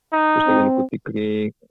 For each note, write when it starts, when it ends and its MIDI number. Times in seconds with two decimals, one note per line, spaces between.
0.13 0.66 63
0.47 0.83 60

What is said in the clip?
kus tegelikult ikkagi